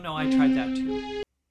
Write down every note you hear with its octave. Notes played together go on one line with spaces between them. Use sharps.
C4
G#4